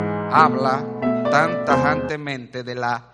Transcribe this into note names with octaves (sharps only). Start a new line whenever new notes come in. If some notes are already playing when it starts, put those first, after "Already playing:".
Already playing: G#2 E3 G#3
B2 A3
B2 A3 E5
D5
D5
E2 C3 G#3 C5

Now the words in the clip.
habla tan tajantemente de la